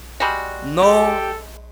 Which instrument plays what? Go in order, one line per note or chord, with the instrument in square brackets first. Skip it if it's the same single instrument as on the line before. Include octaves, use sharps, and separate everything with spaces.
[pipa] G3 G#3 F#4
[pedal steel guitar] G4 [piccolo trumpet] A4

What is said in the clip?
no